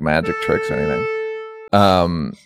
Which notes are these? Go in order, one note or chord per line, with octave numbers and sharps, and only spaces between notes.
A4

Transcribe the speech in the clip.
magic tricks or anything. Um,